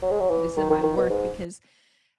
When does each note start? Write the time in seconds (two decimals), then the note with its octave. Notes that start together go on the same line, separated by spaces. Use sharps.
0.03 F#3
0.11 G#3
0.20 F#3
0.30 E3
0.57 D#3
0.70 D#3
0.83 D#3
0.97 B2
1.10 G#2